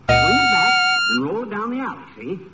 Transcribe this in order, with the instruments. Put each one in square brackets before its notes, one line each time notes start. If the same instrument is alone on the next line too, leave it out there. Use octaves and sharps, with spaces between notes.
[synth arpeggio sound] C#2 A#2 D#5 [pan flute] F#5 [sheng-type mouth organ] F6